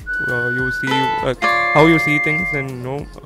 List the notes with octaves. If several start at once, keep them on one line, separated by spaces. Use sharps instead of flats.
F#6
A4 B4
F4 C#5 D5 C7